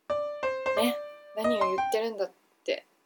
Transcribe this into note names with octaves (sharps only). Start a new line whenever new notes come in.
D5
C5
C5
D5
D#5
C6
G5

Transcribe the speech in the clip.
ね何を言ってるんだって